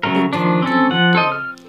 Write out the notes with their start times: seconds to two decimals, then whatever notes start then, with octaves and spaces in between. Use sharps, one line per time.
0.03 C#3 F#3 A3 A#4
0.33 D#3 F3 D4
0.62 C4 C#4 A4
0.91 F3 F#5
1.15 A4 C5 D#5
1.32 F6